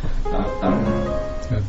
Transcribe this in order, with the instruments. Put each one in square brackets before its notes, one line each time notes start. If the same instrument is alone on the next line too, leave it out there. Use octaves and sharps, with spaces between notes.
[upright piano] G#4
C5
[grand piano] C#2 C#3 F3 G#3 C#4 [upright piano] C5
[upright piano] C#5
D#5